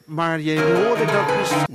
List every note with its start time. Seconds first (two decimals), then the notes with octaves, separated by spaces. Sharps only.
0.56 C3 F#3 A#3 C#4 F#4 A#4
0.75 A3 G#4 D#5
0.95 D#3 D#4 G4 A#5
1.08 A#2 C#3 G3 G#4 A4
1.28 F2 B4 G#5
1.50 D3 D#4 D#5 F5 G5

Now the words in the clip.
Maar je hoorde dat misschien.